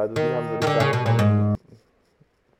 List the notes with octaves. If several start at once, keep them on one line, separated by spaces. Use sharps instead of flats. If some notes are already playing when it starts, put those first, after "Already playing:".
D#3
D#3
D3
C#3
B2
A#2
G#2